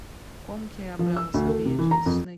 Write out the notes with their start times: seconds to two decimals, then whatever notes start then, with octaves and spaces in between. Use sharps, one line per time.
0.99 F3
1.16 E6
1.34 D2
1.48 A3
1.65 C3
1.79 E3
1.91 A#5
2.06 F2